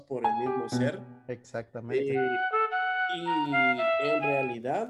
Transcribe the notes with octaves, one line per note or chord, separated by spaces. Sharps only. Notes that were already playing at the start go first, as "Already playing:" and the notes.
G#5
G4
B2
F#5
A4
F#5
A#5
F5
E5
G#5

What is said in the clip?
por el mismo ser. Exactamente. Eh, y en realidad,